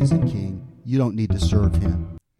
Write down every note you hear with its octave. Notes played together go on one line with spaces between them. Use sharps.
C#3
E3
B2
F#2
E2
F#2
E2
E2
E2